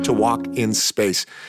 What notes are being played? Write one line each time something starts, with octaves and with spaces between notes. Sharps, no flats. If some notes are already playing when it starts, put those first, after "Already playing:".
Already playing: F2 C#4
F3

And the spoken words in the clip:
to walk in space.